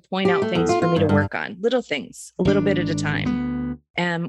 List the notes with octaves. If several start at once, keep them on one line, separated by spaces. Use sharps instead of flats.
G4
A3
E2
F4
F4
G2
G2
G#1 D4
D2 B3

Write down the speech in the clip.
point out things for me to work on, little things, a little bit at a time, um,